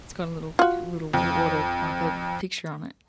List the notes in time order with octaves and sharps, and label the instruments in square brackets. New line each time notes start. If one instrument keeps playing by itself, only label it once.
[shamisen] F4 F#4
[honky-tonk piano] F2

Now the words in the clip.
It's got a little little water wiper picture on it.